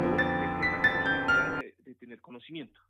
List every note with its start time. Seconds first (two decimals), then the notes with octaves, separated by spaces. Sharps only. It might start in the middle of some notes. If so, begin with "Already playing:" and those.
Already playing: F2 D3 F3 B3
0.18 A6
0.62 B6
0.84 A6
1.06 G6
1.28 F6